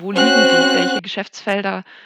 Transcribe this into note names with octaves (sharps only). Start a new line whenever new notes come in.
C4 C#4 F#4 C5 F#6